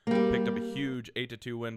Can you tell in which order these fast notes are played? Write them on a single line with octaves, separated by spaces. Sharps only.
A#3 G3 G4